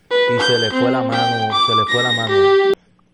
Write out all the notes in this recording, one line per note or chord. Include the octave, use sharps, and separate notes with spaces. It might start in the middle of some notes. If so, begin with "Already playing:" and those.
B4
G6
C4
G5
D6
A#6
G4